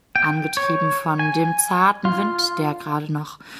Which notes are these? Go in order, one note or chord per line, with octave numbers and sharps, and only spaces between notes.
G5
C#5
G#5
F4